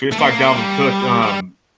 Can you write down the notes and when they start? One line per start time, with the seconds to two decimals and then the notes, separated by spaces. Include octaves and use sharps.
0.12 A3
0.19 A#3
0.53 G3
1.22 G3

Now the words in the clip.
We just talked Dalvin Cook. Um,